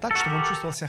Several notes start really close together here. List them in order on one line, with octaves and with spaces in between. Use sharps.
A4 F#4 A#4 G4